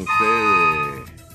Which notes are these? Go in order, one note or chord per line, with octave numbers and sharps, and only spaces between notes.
A5 A#5 C6 D#6